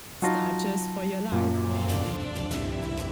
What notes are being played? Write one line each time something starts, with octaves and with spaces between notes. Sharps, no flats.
F#3 D#4 F4 F#4 A5 A#6
F#2 A#2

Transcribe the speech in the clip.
Starches for Your Life.